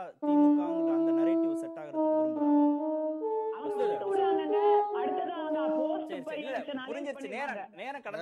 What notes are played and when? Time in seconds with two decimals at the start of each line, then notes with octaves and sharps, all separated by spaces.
0.23 D4
0.65 E4
1.94 D#4
2.36 D4
2.79 D#4
3.22 A4
3.64 G#4
4.08 G4
4.50 G#4
4.93 F#4
5.36 D#4